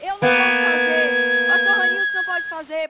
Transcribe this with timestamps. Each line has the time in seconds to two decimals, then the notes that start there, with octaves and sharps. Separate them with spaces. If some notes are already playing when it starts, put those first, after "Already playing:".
0.22 A#3 B3 G#6